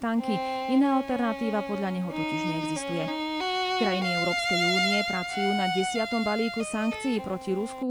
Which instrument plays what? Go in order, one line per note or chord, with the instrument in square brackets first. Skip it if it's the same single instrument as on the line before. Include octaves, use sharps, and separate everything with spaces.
[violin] C4
C#4
D#4
C#4
D#4
F#4
F5
F#5
F5
D#5
A4
C4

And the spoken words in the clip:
tanky. Iná alternatíva podľa neho totiž neexistuje. Krajiny Európskej únie pracujú na desiatom balíku sankcií proti Rusku